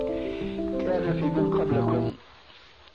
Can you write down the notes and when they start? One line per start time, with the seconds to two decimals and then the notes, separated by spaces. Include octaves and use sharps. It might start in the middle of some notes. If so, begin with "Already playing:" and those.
Already playing: C4 A4 D5
0.08 E4
0.25 G4
0.41 G3
0.58 E4
0.73 C4
0.90 A4
1.06 E3
1.22 D4
1.38 G3
1.54 G4
1.71 A#2
1.86 E4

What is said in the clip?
كان في من قبلكم